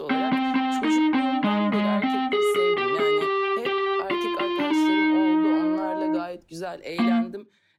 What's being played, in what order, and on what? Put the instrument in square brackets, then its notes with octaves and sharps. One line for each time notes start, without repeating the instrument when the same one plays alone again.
[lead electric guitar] C4
C4
C4
D#4
C4
G#3
G#3
C4
G#4
G#4
G4
G#4
G4
G4
F4
F4
D4
D#4
A#3